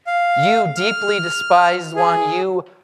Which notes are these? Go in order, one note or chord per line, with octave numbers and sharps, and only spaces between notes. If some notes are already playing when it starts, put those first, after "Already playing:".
F5
F6
G#4